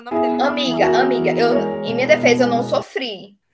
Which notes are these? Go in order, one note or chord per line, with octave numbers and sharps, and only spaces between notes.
B3 E4 G#4
B3
B3
E3
B3 F#4 A#4
B3
E3
E3
G#3 A#4 C#5
G#3
B2
B3
B2
G#3
B2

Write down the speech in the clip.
nome dele, não. Amiga, amiga, eu, em minha defesa, eu não sofri.